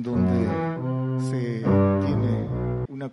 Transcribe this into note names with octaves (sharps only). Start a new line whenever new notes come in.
F#2
E3
C3
G2
A1
B1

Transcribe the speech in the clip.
donde se tiene una